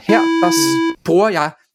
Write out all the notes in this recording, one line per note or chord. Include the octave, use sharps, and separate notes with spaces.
E4